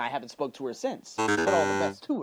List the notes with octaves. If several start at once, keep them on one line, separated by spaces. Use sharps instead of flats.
A2
G#2
E2
G2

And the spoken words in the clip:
I haven't spoke to her since. But all the best to